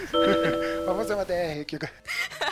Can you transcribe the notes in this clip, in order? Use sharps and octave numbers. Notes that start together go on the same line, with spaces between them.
E4 B4 D5 E6 G7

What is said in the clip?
Vamos fazer uma DR aqui.